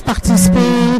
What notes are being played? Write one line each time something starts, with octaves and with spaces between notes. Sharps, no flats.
F#3
F3